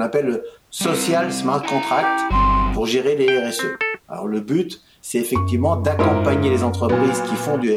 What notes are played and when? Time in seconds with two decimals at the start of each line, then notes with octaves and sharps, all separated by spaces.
0.81 G3 C4
1.63 E4 G#5 A#5
2.00 G4
2.30 G1 F#3 G3 C4 C6
3.28 G5
3.59 C4
3.81 A4
5.35 F#2 C#6
5.99 G#2 E4 F4 A#4
6.89 A#2 F#3 B3